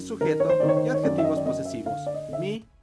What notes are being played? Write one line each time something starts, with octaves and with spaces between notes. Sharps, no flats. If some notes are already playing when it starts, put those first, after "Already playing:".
Already playing: F#2
D#3 A#4
C#5
C5
D#3 D5
C#5
C5
C#5
F#2 D5
E5
D#5
D5
F#2 D#5
E5
D3 F5
D5
D#5
D3 E5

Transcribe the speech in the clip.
sujeto y adjetivos posesivos, mi,